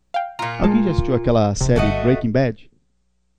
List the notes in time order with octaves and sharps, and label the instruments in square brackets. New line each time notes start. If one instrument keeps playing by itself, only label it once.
[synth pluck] F5 G5
[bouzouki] A#2 F4 [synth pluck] A#5
[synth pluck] G#3 A5
C3
[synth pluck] G1 [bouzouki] A3 F#4 D#5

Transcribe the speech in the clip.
Alguém já assistiu aquela série Breaking Bad?